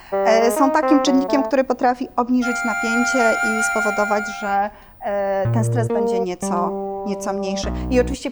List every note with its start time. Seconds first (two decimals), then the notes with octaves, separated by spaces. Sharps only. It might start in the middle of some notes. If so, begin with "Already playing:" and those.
0.12 G3
0.41 G#3
0.56 D#4
0.83 C4
1.06 F#3
1.28 A3
2.41 F5 G5 F6
5.45 A#2
5.90 A#3
6.42 G3
7.63 B1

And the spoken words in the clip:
e, są takim czynnikiem, który potrafi obniżyć napięcie i spowodować, że e, ten stres będzie nieco nieco mniejszy. I oczywiście